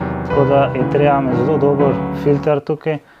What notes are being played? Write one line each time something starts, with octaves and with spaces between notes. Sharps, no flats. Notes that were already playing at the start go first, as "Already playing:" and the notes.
Already playing: E2 C3 D#3 F#3
C2 C3 D#3 B4
D2 C#3 E3
G2 D#3 F#3
D2 C#3 F#3 B4